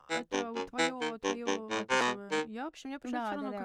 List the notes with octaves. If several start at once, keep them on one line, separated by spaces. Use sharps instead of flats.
E3
G2
F#2
E3
D#3
G2
G2
A2
C3
B2
D#3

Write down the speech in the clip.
Это твое, твое, это самое. Я вообще, мне почему да, все равно, да, да.